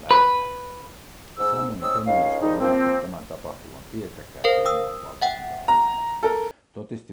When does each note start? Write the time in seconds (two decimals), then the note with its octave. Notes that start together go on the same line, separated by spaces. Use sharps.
0.11 B4
1.38 G#2 E6
1.82 G#2 C4 C#5 D#6 E6
2.07 C#2 D3 C#4 D#4 F5
2.41 D#3 F3 G3 G#3 D#4
2.60 F3 A#3 C4
4.44 A#4 C5 F5
4.65 G5 D#6 E6
5.22 E5 F#5 G5
5.68 A#5
6.23 A4 A#4